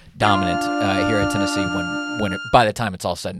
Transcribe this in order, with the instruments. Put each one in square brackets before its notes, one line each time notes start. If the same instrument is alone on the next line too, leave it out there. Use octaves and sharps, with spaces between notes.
[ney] D4 [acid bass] F4 [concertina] F6